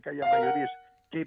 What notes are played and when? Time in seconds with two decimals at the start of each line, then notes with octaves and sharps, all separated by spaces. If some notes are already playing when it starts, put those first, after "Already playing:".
0.22 F5
0.33 A#4
0.43 F#5